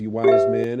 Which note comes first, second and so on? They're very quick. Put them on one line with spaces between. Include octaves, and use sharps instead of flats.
G4 E5 B4